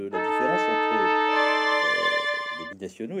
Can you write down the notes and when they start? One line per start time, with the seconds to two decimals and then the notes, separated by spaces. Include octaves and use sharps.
0.13 D#4 A4
1.30 D5 C6 A6